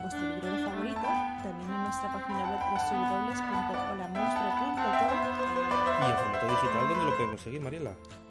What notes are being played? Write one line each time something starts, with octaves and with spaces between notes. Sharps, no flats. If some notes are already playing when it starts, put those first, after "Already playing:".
Already playing: F#5
D4
D4
A3
A5
B3 G5 B5
C4
G5 B5
F#5 A5
G5 B5
F#5 A5
B3
B5
F#5 A5
D5 F#5
B3 E5 G5
F#5 A5
B5
F#5 A5
C4 F#5 A5
E5 G5
B3 C5 E5
C5
C5
C5
B4 D5
C5 E5
D5 F#5
C5
C5 E5
B4 D5
A3 C5
C5
B4
C5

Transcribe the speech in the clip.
vuestro librero favorito, también en nuestra página web www.holamonstruo.com Y en formato digital, ¿dónde lo pueden conseguir, Mariela?